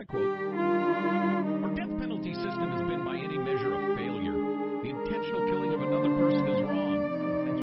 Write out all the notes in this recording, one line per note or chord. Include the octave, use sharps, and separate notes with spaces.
D#3 G3 D4 G4
F4
D#4
C3 F3 G#3 C4 D#4
F4
G4
D#3 G#3 D4
G#4
A#4
D3 G3 A#3 D4
C5
D5
C3 F3 C4 D#4